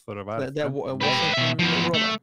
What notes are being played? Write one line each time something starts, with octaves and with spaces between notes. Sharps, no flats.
B4 G5
B2 E5
F3 B3
A3